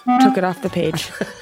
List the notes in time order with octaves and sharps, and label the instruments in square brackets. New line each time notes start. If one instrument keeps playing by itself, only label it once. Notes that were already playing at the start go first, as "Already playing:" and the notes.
[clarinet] B3
C4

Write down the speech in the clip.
took it off the page.